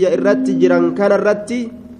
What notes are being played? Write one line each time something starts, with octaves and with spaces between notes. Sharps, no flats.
C4